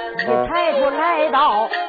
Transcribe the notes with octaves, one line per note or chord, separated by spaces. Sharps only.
B2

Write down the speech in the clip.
一抬头来到